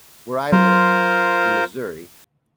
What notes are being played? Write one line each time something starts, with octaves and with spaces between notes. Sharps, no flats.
F#3 F4 A#4 C5